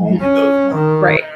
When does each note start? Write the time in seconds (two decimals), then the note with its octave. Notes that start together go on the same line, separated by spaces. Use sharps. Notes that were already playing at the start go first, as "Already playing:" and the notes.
0.21 C#4
0.75 D#3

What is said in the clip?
only those ones right.